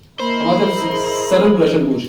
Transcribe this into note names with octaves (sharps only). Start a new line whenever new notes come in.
A#3 E4 A#4 C5 D#5 B5
G#4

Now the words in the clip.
हम आपसे सरल प्रश्न पूछ